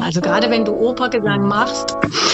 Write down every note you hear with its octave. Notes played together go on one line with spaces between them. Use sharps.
A2 E3 A3 D4
E3 A3 C#4 F#4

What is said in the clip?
Also gerade wenn du Opergesang mhm. machst,